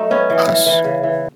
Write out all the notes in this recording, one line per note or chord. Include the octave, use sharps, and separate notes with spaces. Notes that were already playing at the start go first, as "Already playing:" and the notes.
Already playing: F#3 A3 D#4
B3 C#4
E3
E3
E3
C#3
E3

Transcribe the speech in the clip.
us.